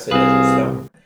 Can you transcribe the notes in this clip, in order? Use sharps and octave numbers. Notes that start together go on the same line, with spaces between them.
C2 C4 G#4 B4 F5